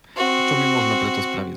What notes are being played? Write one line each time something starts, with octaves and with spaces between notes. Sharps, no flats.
C4 F#4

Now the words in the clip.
čo my môžeme preto spraviť?